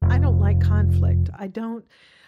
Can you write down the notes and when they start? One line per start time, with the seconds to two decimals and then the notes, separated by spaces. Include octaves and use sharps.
0.02 F1